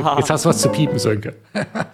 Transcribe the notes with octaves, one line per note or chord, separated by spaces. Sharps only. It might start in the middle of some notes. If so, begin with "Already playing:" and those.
C#3
A#3
G#2
C#5
D4 C5
F#3 B4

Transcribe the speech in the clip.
jetzt hast du was zu piepen, Sönke.